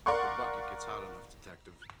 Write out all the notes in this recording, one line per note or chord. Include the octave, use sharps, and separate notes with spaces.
A#4 D5 F5 F#5 C6 C#6